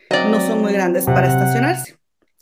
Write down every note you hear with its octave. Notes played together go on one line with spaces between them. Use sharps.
F#3 C4 D5 D#5
C3 F#5